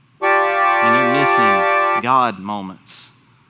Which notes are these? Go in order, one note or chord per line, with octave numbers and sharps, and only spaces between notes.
F4 G4 D5 A5 C#6 D6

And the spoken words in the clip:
And you're missing God moments